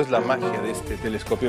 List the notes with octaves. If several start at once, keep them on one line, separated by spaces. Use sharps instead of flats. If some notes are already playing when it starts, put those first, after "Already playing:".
Already playing: D4
A#2 F#3 B3
F#3 A#3 F4